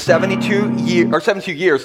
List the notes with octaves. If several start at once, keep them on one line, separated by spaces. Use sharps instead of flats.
C3 G3 A#3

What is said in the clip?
72 year, or 72 years.